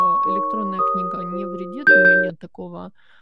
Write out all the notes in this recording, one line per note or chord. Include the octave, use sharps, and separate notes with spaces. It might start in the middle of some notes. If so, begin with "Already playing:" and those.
Already playing: C#6
D#4 A#4 C#5
G4 A#4 C#5 D#6
F4 C5
D#4 G4 A#4 C#5 G6
G6